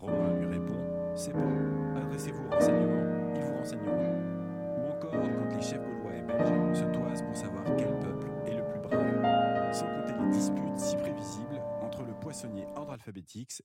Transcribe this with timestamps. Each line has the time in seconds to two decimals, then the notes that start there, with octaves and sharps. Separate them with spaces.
0.07 F2 D3 G#3 C4 D5
1.34 D#2 D3 G#3 C4
2.52 D5
2.60 G#2 F3 A#3 D#5
3.87 G#2 F3 C4 D5
5.12 A#2 G#3 C4 D#5
6.29 D5
6.39 D2 D3 F3 A#3 D#5
7.66 D2 C3 D#3 G#3 C4 D5
8.91 A#2 G#3 C4 D#5
9.24 F5
9.55 D#5
10.18 G2 D3 G3 C4
10.82 D5